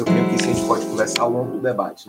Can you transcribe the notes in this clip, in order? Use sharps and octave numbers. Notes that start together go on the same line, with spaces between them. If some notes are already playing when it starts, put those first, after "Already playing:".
E3 F#3 G#3 E4 F#4 C5